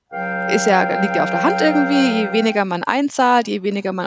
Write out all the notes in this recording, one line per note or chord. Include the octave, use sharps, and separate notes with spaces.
C#2 F#3 F5 G5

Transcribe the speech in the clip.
ist ja, liegt ja auf der Hand irgendwie, je weniger man einzahlt, je weniger man